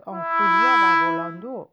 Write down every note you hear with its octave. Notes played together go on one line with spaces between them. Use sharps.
E4